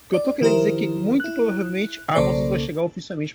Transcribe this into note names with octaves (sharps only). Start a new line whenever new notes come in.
D5
D#3 F3 E4 G4 A#4 C5
E4 F#6
B1 C#3 A#3 A4 C5 D5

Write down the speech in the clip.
O que eu tô querendo dizer é que muito provavelmente a Amazon vai chegar oficialmente